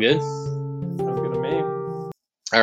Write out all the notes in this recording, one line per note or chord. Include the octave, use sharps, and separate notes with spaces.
C#3 A4
C#3
F3
G4
C#3 A#4
A#4
E3 G4
E3